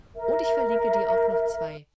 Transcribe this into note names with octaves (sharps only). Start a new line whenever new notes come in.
A#4 E5